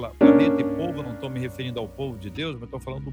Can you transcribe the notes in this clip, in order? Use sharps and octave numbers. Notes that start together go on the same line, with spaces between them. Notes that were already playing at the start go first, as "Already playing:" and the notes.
A#3 C#4 D4